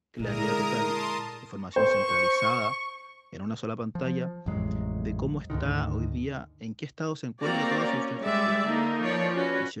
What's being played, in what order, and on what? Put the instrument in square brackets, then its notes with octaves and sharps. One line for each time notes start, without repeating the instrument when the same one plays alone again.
[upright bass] A#2 [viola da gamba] D3 G#3 E4 [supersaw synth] A#4 A#5 D#6
[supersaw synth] A5 C6 D#6
[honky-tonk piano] C5 [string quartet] C#6
[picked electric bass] F3
A1 F2 F#3 G#3
D2 G#2 D3 D#3
[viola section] A#3 C4 F#4 D5 A#5
C#4
G3 G#3 D5 E5
D3 A#3 D#4
F3 C#5 D5
C#4 F#4 B4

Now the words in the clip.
claridad total, información centralizada en una sola pantalla de cómo está hoy día, en qué estado se encuentra toda su infraestructura. Y si